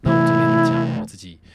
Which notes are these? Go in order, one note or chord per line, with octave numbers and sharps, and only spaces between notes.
C3 E3 A3 E4